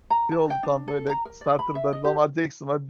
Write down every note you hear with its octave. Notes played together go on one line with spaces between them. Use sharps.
A#5
A5
G5
D4
A4
A#5
A#4
D5
B5
E5
D#5
G4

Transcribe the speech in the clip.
şey oldu tam böyle starter'da Lamar Jackson var.